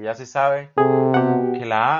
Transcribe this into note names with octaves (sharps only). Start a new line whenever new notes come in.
C3 G#4 A4
B2 G4 F#5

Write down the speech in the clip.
ya se sabe que la